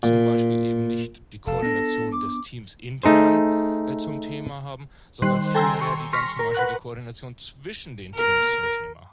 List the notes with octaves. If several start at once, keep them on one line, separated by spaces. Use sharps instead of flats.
A#2
F1 A4 F5
B3 D4 A#6
D6
A3 D#4 G#4 C5
D#3 G3 C5 C6 F#6
A4 G5 G#5 A#5 C6 E6
C6 C#6
C6 C#6 F6 A#6 B6
A#4
B4 F#5 F#6
A#4